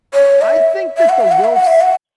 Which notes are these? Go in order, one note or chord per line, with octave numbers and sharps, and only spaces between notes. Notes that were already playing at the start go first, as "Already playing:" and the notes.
C#5
E5
E5
F#5
E5
F#5
E5
F#5
E5
F#5